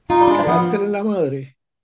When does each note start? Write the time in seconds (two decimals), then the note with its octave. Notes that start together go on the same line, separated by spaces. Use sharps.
0.10 D#4 F4
0.20 G3
0.28 G#3 D4
0.47 F3 B3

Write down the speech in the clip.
cagársela en la madre,